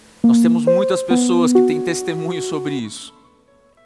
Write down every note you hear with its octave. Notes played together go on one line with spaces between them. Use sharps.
A#3
C5
B3
F#4